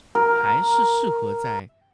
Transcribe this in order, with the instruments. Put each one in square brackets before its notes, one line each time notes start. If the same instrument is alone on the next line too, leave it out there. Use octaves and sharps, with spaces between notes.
[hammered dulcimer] A#4